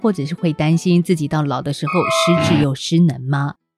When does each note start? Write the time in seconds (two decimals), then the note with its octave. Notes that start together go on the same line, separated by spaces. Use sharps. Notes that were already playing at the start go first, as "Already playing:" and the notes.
1.87 C#6 D#6
2.04 E5 C6
2.37 F#2 A2 D#3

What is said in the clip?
或者是会担心自己到老的时候失智又失能吗？